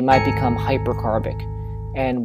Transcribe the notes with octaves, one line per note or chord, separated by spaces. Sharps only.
G#1 D2 A4 G#5 A#5 C#7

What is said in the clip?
might become hypercarbic. And